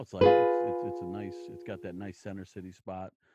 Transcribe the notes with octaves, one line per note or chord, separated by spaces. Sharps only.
F4 G#4 B4